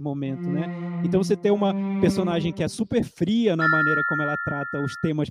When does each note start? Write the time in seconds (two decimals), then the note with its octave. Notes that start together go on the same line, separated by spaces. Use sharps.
0.24 F3
1.46 G3
3.59 E6 F6 A6 A#6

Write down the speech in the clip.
momento, né? Então você ter uma personagem que é super fria na maneira como ela trata os temas